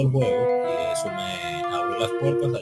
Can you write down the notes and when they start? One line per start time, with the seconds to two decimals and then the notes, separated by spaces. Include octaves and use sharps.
0.21 B3 F5
0.49 F5
0.64 E4
0.78 F5
1.07 F4 F5
1.35 F5
1.64 D6
1.92 A#4
2.20 A#4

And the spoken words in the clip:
el juego y eso me abrió las puertas a